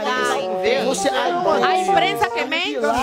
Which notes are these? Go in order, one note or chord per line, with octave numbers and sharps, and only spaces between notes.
C#2
F#3
A2
G4
F4
G3
F#4
G4
A#3
A#4